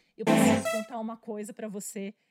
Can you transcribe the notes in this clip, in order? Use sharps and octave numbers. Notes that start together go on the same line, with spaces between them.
G2 E3 A3 C4
E5